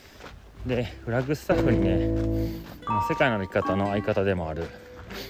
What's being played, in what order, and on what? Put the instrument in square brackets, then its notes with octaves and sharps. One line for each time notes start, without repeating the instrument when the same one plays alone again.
[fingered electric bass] A1 E3
[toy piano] A#5 D6
D4 C#6